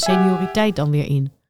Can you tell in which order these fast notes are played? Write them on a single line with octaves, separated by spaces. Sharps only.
E5 G#5 G4 F#5